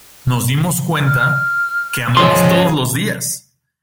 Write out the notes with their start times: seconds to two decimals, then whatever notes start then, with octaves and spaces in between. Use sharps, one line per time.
1.05 F6
2.17 F3 C#4 G#4 C6